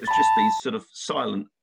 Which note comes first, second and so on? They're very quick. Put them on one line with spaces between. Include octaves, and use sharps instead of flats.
A6 B5 A5